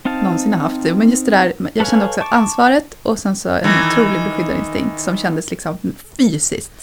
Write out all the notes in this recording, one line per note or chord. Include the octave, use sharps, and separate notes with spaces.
C4 D#4 F5 A5
A4 B4 C#5 F5 G#5
A5 C#6 D6
D#3 E3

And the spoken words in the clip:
någonsin har haft. Men just det där, jag kände också ansvaret och sen så en otrolig beskyddarinstinkt som kändes liksom fysiskt.